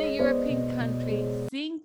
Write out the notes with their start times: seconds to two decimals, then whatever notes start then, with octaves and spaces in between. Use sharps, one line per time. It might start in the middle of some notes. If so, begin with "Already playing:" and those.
Already playing: G#3 C#5 D#5
0.19 B3 C5 D5
0.49 B2
0.79 B2
1.09 G#3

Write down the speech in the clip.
a European country, seeing